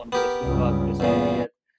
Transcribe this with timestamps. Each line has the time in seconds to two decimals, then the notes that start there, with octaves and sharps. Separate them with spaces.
0.12 B3 G4 A#4
0.44 C#2 G2
1.00 E2 A#2 C#3 B3